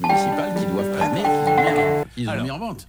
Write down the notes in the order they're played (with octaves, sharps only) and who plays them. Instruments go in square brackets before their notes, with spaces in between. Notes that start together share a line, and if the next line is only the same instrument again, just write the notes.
[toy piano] A5
[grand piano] G3 [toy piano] G5
[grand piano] D4
G3
G3
[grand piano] D4 [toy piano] A5
[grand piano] D3 [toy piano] G5
[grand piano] D3 [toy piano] G5
[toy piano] F#5
[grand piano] D3 [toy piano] E5
[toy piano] F#5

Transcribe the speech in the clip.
municipale qui doivent prévenir qu'ils ont, mis en- ont mis en vente.